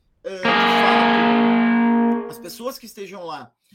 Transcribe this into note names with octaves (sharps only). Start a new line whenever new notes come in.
A#3 G#4